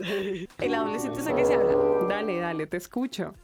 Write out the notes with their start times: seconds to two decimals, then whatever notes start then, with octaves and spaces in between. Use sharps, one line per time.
0.61 D4 F#4 G4
1.29 C#2 B3 A#4
1.71 D4 G4 C5